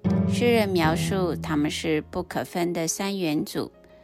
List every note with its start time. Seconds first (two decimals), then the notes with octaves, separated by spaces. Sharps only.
0.04 F#2 A2 F3 G3
0.84 E2 E3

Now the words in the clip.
诗人描述她们是不可分的三元组。